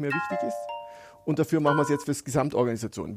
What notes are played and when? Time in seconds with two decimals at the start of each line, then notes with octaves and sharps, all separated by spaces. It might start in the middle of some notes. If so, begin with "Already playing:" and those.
0.10 G#5 C6 F6 G#6 A#6 E7
0.30 D5 F5
0.69 A#5
1.66 A#4 B5 C6 F6 F#6